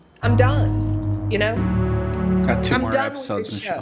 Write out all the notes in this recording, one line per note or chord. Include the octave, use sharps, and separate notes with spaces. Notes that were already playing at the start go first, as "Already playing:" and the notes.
G1 G#2
D2 A2 F#3